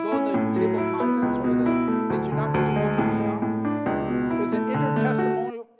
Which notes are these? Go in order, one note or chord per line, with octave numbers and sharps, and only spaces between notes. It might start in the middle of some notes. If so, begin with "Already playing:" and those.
Already playing: E4
C#4
A2
F#3
E4
B3
C#2
B2
E4
A3
D2
D3
D2
G#3
A2
G#3
A2
D4
C#2
B2
E4
A3
D3
A3
F#4